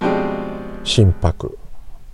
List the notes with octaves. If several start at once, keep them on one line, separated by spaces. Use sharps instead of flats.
B2 F3 G3 G#3 C4 D4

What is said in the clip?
心拍